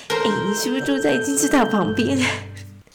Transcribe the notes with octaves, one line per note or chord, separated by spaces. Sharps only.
A4 A#4 C5 G6
G2 B2